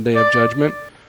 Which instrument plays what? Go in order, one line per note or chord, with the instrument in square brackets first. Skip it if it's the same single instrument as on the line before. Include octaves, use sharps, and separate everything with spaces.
[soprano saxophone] D5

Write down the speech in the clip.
day of judgment,